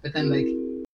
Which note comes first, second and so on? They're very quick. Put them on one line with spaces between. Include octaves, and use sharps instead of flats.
A#4 C4 F#4 G#4 E4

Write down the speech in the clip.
But then like